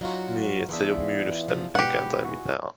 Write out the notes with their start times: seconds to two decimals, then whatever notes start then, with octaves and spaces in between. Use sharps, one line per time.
0.01 F#3 D#4 F4 F#4 C#5
0.69 E3 B3 D4 G#4 C5 E5
1.48 C3 F3
1.75 G#2 B2 G4 B4 F#5
2.22 E4 F#4 G#5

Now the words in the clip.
Niin, että se ei ole myynyt sitä mitenkään tai mitään.